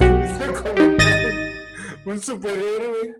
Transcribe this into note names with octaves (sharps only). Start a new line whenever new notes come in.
B1 F#4 G4
D#4 G4
G#1 D#5 A6 A#6 D#7